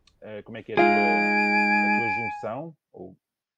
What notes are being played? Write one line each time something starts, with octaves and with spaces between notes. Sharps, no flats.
G#3 D#4 F4 G#4 F5 G#5 D7